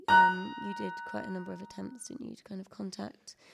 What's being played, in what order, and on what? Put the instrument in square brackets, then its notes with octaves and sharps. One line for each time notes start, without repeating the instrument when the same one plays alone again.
[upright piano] A#5 F#6